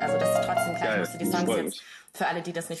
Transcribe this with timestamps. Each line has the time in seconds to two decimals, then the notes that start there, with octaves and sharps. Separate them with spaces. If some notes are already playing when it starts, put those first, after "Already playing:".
Already playing: A#2 F#3 C#4 F5 F#5
0.08 C#5
0.21 D#5
0.35 F5
0.57 F5
1.22 G#2 F#3 C#4 F4 A#4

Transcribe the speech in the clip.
Also, dass es trotzdem klar, ich musste die Songs jetzt, für alle, die das nicht